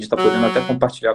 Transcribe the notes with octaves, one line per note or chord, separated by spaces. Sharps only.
F#3